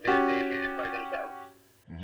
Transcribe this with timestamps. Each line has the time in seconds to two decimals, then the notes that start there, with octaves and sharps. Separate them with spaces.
0.07 C#4 F#4 G4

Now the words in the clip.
They, they did it by themselves. Mm-hmm.